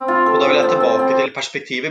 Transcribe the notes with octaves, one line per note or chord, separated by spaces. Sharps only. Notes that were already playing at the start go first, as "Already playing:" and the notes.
Already playing: C4
F4
A4
F3
C4
C4
C4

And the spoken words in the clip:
Og da vil jeg tilbake til perspektivet.